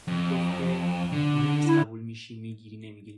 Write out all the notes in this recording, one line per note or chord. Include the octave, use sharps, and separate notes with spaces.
F2
D3
E4